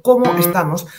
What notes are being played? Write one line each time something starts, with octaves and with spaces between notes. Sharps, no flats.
F3